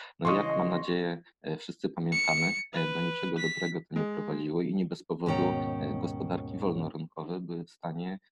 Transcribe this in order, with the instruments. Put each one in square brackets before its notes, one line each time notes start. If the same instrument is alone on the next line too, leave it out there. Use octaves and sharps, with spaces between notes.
[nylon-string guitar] C#3 E3 [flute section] D#5 [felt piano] C6 C#6 D#6
[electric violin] C#7
B4
B6
[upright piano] G#3
[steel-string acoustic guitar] D#2 G#2 B2 C#4 G5 A#5